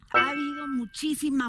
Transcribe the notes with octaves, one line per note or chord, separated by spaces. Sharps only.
E6 G6 C#7 E7 F#7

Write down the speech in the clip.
ha habido muchísima